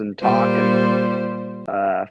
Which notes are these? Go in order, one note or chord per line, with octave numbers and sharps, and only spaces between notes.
A#2 G3 C5